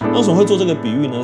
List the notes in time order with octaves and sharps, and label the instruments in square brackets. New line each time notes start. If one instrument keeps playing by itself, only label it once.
[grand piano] A2 G#3 B3 D4 A4